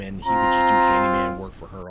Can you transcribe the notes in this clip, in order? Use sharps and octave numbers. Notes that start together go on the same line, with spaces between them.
C4 F4 A#5